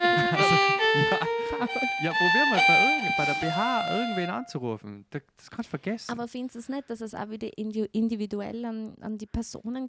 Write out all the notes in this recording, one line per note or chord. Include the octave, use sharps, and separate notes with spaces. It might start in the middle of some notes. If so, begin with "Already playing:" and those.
Already playing: F4
G4
A4
A#4
G5
A5
G5
G5
F5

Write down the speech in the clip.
also ja, ja, probier mal bei, irgend, bei der BH irgendwen anzurufen. Das, kannst du vergessen. Aber findest du es nicht, dass es auch wieder indi- individuell an, an die Personen